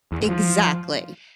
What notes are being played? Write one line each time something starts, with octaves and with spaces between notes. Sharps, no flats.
E2
G#2
F3